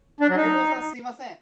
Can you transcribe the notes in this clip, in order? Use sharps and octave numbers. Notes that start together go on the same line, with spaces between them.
D4
F#3
D#4